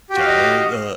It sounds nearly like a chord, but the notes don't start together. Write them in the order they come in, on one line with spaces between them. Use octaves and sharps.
G4 F#4 F5 D#5